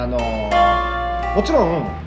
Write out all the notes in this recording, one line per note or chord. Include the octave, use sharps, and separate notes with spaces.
A4
F4 C#5 D5 F5
G4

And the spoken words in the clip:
あのーもちろん